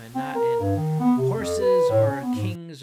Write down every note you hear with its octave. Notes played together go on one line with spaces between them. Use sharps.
C4
A#4
G2
D#3
B3
C3
F2
B4
A2
C#4
B3
G#2